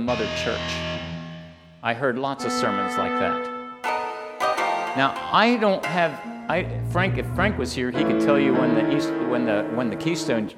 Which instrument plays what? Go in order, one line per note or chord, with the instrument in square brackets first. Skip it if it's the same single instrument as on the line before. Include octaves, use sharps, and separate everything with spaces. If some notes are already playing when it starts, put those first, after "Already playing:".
[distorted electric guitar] E2 D#5
[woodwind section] B3 A4
[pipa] B3 A4 A#4 D#5
B3 G4 D#5
F3 A3 G4 A#4
A#3
C4
G#3 E5 F5
[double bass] A#3
A#1
B1
E2
[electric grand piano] E3 A3 C#4 E4 F4 B4
D#3 C#4 D#4 E4 A4